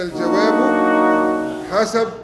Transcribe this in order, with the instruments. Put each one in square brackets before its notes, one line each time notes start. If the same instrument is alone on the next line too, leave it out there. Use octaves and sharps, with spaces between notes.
[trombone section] F#3 A#3 D4 D#4 F#4